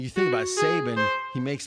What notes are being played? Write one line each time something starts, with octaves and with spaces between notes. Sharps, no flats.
F#4
G#4
C5